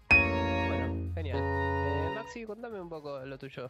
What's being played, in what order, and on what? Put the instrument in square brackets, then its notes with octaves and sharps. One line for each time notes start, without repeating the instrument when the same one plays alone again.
[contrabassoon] A1 [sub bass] F2 [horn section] A#3 C#5 A#5 [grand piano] D#7
[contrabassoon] C#3 [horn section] B4 A#5